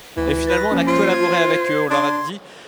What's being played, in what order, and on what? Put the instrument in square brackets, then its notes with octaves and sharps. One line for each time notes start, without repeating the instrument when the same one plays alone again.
[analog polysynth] D2 [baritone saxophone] E3
[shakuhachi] B4 [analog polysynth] A6 A#6
[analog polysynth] F3 A#3 C#4
[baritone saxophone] F4 [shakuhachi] C5
[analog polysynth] G#6
[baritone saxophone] D4 [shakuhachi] C6